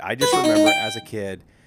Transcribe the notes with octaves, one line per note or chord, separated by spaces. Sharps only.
B4
F#4
D#4
D#4
G5